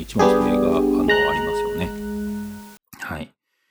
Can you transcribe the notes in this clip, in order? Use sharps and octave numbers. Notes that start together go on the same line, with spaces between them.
G3 B3 D4 G4 G#4
G#3 A#5 F#6